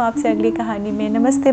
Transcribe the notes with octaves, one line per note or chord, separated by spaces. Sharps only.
D4
D#4
E4
C#4
D4
C#4